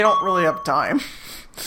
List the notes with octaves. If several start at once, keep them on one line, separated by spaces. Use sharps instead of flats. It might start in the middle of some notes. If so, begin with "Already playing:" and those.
C#6